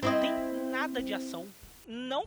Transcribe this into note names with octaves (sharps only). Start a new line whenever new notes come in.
C4 E4 D#5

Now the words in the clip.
não tem nada de ação. Não